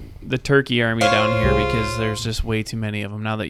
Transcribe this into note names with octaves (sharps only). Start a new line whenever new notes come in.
F4 C5 C#5 F5
C2 G4 G#4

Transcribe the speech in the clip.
the turkey army down here because there's just way too many of them now that